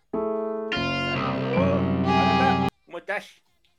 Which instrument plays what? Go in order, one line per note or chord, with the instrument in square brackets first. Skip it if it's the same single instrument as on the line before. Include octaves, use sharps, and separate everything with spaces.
[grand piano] A3 E4 G#4
[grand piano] F#1 C#4 [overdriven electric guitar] F4
[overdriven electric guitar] C2
[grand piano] F#2 D7
[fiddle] G4 G#4